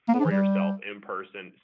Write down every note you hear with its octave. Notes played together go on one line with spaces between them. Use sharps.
A#3
B3
D4
E3
G3